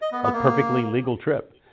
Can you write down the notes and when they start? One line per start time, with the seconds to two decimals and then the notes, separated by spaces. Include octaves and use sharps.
0.02 D#5
0.12 B3
0.23 B3
0.33 A#3